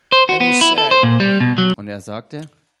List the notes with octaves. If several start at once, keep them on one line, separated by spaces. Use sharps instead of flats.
C5
F#4
B3
E4
A4
C5
A#2
G3
B2
F#3